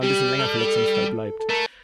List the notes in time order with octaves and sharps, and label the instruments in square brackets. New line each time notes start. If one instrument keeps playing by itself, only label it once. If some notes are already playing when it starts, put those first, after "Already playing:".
[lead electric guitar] G3 [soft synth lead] G4
[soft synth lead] A4
A4
[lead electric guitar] A3 [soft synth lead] A#4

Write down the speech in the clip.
ein bisschen länger verletzungsfrei bleibt.